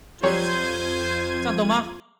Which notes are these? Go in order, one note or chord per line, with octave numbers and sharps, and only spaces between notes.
F2 F#3 G3 F4 C5 C#5 G#6 D#7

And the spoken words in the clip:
就是这样。这样懂吗？